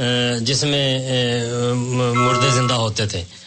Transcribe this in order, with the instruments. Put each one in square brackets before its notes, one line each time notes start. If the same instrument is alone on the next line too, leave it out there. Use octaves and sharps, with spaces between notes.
[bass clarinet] B2 [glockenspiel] C#6 E6 C7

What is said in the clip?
جس میں مردے زندہ ہوتے تھے۔